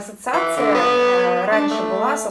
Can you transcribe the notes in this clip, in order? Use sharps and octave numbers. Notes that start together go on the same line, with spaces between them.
E3
D3
B3
D4
A3